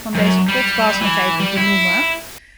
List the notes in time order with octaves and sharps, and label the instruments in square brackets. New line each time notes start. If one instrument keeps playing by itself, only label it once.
[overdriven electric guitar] F#2
G3
E3
G3
E4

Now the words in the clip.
van deze podcast nog even benoemen.